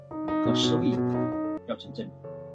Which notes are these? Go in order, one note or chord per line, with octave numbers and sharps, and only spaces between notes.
D#4
D#4
B2
B2
B2
B2
D#4
D#4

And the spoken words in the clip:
和收益要成正比。